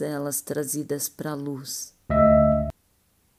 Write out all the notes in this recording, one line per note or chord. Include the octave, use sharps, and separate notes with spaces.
D2 D#5 E5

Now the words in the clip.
elas trazidas para a luz.